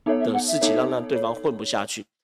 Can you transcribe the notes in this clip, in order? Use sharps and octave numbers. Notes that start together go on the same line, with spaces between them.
B3 D#4 A4 C#5 E5
E5
F#5
E5
B3 D#4 A4 C#5
C#5